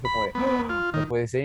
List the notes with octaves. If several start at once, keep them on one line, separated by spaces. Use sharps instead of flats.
B5
B3
B3
F4
D#3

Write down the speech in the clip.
Fue como de, "Ah, no puede ser.